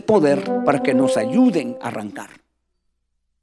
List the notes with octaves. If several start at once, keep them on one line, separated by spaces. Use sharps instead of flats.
G3
B3
C4